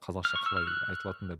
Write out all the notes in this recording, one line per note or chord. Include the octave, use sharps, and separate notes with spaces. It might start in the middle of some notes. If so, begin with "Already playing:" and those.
F6
C#6
E6
F6
F#6